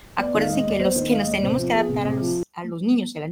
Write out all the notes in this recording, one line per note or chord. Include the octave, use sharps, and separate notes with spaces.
B3 D5
D#3
F5
G#3 D#5
D#5
D#2
D5
B3 C5
D#3
G#3 F5
D#5
D#2
D5
C3 C5
F3
B3 G#4
C3
C3
F3